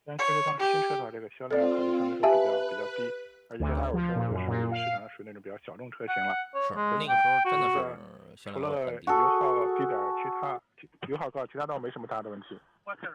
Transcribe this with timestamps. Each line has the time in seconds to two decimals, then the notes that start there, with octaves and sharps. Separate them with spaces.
0.19 C#5
0.60 G4
1.51 C4 F4 A4 D5
2.23 G4 B4 E5 F5 G#5 A5 F#6
3.60 D2
3.93 F3
4.16 A#2
4.31 F#2
4.48 A#2
4.71 F5
6.09 F#5
6.54 C#5
6.76 G#3
7.08 G5
7.45 F#4
9.07 F#4 G#4 A4